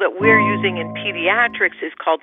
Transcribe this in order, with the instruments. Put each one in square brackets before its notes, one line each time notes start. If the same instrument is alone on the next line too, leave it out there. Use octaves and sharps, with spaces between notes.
[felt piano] A1 C6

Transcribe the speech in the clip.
that we're using in pediatrics is called